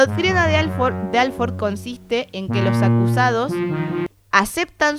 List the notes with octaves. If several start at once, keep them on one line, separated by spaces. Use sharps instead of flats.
G#2
F#2
F#2
F#2
A#2
F3
D#3
F3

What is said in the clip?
doctrina de Alford, de Alford consiste en que los acusados aceptan